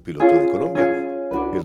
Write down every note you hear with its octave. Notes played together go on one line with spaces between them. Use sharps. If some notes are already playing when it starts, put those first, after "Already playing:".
C#4 F4 G#4
C#4 F4 G#4
D4 F#4 B4